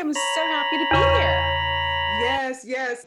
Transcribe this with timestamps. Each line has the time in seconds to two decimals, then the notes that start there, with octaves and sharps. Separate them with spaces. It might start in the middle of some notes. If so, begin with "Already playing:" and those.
0.15 C#5 A#5 B5
0.91 E2 C#3 C#6